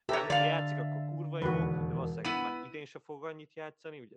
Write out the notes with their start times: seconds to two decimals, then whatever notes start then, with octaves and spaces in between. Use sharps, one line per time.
0.09 G4 A4 B4 C#5 E5 A#5
0.30 D3 D5 F5
1.42 E1 D#2 F#4 B4
2.25 B3 E4 D#7